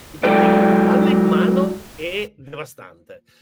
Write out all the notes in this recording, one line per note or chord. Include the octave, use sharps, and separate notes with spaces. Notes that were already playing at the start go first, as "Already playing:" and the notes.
F#3 G#3 E4 G4 A4 D5